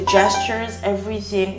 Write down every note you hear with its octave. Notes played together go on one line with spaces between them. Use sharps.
B5
G5
B5
G5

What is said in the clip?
gestures everything